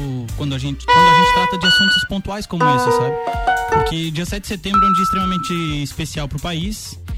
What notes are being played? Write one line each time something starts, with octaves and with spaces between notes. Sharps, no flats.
B4
F#6
B3
A#4
F5
F#5
A4
E6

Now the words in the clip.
quando a gente, quando a gente trata de assuntos pontuais como esse, sabe? Porque dia 7 de setembro é um dia extremamente especial para o país.